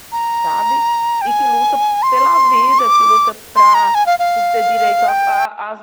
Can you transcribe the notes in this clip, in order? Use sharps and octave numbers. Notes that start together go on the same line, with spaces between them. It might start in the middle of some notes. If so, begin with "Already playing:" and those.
A#5
G5
G#5
C6
D6
C6
A#5
G#5
F5
F5
G5